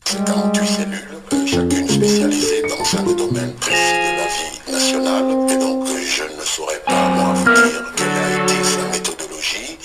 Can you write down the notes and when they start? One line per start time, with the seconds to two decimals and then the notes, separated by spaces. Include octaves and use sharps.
0.10 G3 G#3
1.32 C#4
1.52 F2
1.71 C#4
1.89 C#2
2.02 G#3
2.20 D4
2.42 A4
2.64 C#7
2.80 A5
2.93 G3
3.06 F4
3.30 B2
3.70 F3 G#4 G#5 A#6 E7 F7
4.69 C4
6.87 F#2 C4 G#5
7.46 A#3 B3 A#4 E5 F6
7.96 D3 F#3 F#4 A4